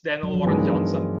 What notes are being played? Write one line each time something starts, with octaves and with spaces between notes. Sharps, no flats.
F#3
F3
G2 D#3 E3 G#3 B3 D4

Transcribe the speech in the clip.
Daniel Warren Johnson.